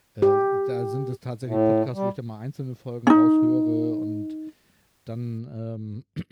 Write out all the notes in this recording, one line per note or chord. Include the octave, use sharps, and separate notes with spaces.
G4
A2
G3
C#4 D#4